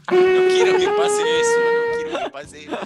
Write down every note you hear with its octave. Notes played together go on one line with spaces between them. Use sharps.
F#4
G#4
A#4